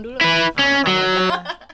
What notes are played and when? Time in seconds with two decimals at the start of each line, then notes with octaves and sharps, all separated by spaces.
0.21 E4 B4
0.59 C#4
0.87 F#3